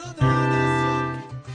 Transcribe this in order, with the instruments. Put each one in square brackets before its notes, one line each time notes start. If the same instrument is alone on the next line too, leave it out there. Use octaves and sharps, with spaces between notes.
[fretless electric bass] C3 [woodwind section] E3 D4 G4 [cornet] A5